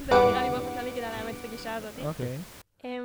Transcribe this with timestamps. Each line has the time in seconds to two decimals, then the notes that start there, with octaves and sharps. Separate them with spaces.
0.11 E2 G2 B4 F#5 D6 D7